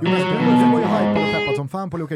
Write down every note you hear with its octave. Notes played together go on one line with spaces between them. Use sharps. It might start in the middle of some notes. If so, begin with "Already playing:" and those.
F#3
B2
G#2
G#4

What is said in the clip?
Jo, men alltså, du, var, du var ju hypad och peppad som fan på Luka